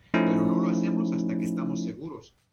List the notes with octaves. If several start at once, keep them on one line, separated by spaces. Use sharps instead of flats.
F3 A3 C#4 D#4 E4